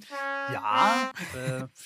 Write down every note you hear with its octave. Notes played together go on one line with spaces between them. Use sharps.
C#4
C4